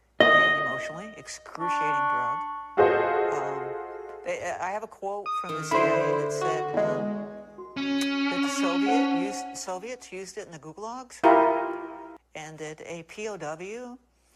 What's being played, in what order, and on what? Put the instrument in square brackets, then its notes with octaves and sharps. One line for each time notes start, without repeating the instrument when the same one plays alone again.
[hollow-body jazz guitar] D#5
[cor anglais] D4 [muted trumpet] C#6
[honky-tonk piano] F4 F#4 G#4 A4 C5 D#5
[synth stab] D#6
[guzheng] D#3
[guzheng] D3 [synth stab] E4 C5
[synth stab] F#4
E2 G#3
[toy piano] F#4
[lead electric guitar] C#4
[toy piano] D#4 C5 F#5
[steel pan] E4 F4 G4 A#4